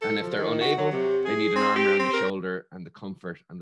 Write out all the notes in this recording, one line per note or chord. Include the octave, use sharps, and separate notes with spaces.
A4
F3
D#3
F#4
F#3
C3
G#4
C4
G4
C4
A#4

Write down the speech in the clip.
And if they're unable, they need an arm around the shoulder and the comfort and